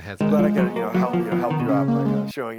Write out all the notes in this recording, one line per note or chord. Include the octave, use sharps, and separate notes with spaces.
D#3 G#3
F3
F#3
A#3
F#3 A#3
B3
F3
A#3
F3 B3
D#3
B2
C#3 C#4
A#3
G#3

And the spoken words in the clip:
has I'm been. glad I could, you know, help you know help you out by uh, showing